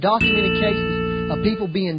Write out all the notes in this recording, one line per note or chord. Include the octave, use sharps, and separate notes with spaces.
A#1 E2 A4 E7 F#7